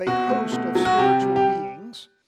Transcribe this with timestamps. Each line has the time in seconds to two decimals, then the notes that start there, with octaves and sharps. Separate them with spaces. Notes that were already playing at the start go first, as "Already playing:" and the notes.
0.07 B2 F#4
0.30 A3
0.52 B2
0.75 F#3
0.85 F#4
0.98 C3 G4
1.21 G3
1.36 G4